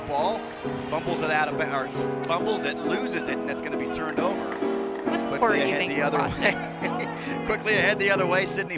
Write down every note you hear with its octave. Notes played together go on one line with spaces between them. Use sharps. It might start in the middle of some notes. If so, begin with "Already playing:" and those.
Already playing: A#3 D#4 G#4
A#3 D#4 G#4
C#3 G#3 B3 G4 B4
C#3 G#3 B3 G4 B4
C#3 G#3 B3 G4 B4
C#3 G#3 B3 G4 B4
G#3 B3 E4
G#3 B3 E4
G#3 B3 E4
G#3 B3 E4
G3 A#3 C#4 E4 G4
G3 A#3 C#4 E4 G4
G3 A#3 C#4 E4 G4
G3 A#3 C#4 E4 G4
E3 A#3 C#4
E3 A#3 C#4
E3 A#3 C#4
E3 A#3 C#4
C#3 E3 G#3 B3 G4
C#3 E3 G#3 B3 G4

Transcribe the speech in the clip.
ball, fumbles it out of or fumbles it, loses it, and it's going to be turned over. What Quickly ahead the other watching? way. Quickly ahead the other way. Sydney